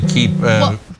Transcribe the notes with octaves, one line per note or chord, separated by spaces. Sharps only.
D#3 F#3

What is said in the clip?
keep. Uh, Well,